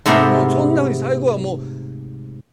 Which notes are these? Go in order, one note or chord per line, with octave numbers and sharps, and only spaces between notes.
G#2 C3 A3 B3 A#4 C5